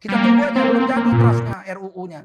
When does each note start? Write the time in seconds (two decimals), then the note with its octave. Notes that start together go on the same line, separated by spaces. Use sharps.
0.08 G3
0.15 A#3
0.56 C4
0.64 A#3
0.80 C4
0.96 A#3
1.12 A#2